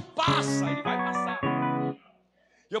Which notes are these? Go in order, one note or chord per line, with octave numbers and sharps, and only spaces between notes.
C#3 G#3 C#4 D4
C#4
D4
F#3 B3 G#4
C#5
D5
C#5
C#3 E3 G#3 B3 C#5
B4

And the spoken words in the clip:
passa, ele vai passar. Eu